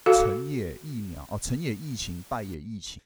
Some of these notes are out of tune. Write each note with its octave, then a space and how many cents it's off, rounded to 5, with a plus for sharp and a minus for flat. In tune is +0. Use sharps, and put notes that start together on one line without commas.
F#4 +0 A4 +0 F5 +0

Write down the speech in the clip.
成也疫苗哦，成也疫情，败也疫情。